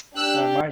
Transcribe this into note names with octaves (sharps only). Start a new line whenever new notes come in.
D4 G4 E6 F#6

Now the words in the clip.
Lamar